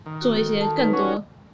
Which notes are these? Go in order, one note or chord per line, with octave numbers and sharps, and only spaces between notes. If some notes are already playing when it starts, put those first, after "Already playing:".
D#3
F#4
A4
A5
D#4 B4
C#4 F#4